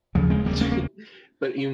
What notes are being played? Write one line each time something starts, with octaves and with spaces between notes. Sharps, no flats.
D#2 C#3 F3
G#3 C4
G3 A#3
A#3 C#4
A#3